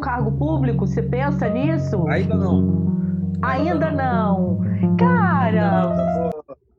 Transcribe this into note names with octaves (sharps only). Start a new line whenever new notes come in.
D2
C#3
D2
C#3
F#3
D2
C#3
F#3
F#2 D#5
C#3
F#2
E3
F#2
F#2
F#2
E3
F#3
F#2
F#2
F#2
F#3 D#5
D#3
F#2
F#3
F3
G#2
G#2
F3
F3
G#2
G#2
F3
F3 E5
E2 D#5
E5
F5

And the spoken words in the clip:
cargo público? Você pensa nisso? Ainda não. Ainda, Ainda não. não. Cara. Ainda, não. tô,